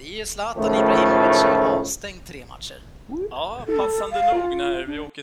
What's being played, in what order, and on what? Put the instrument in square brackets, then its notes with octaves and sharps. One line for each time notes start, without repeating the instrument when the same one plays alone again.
[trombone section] C#2 A2 D#3 F3 A3
[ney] A4
F5
F4
D4